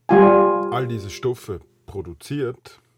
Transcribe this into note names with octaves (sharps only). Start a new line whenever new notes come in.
G3 F4 G#5